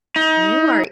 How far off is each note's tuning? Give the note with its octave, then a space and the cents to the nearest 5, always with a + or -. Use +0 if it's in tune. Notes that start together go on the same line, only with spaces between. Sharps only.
D#4 +30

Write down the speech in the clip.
you are